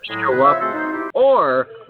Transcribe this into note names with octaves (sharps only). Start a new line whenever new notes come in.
A2 F#3 G#3
E2 B2 D3 C4 B4
F4 C5 C#5 E5
G#3 A3 C4 F#4 A4 C5
D#4 C5
E4 G4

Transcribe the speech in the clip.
show up? Or